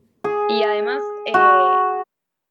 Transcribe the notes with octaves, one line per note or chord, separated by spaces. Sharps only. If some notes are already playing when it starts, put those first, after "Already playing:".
G#4
F#4